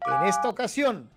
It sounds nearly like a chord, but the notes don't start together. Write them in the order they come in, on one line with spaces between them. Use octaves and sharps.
F5 D6 F#6 G#5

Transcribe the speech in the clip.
en esta ocasión